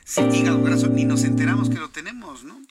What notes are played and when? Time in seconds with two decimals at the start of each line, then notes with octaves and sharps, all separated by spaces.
0.17 A#2 C4 D4 G4 A#4 D5